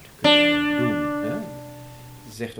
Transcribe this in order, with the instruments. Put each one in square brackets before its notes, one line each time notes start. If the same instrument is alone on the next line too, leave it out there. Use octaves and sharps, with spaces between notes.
[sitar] D4